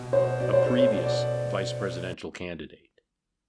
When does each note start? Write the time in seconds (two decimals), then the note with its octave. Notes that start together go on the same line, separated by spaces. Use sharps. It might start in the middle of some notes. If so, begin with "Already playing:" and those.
Already playing: B2
0.13 B2 C5
0.40 B2 D5
0.53 C5
0.66 B2 A4
0.79 C5
0.93 B2 D5
1.06 D5